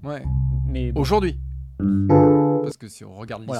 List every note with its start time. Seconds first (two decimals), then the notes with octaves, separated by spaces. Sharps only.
0.24 C2
1.80 G2
2.09 D3 F4 G#4 A4 B4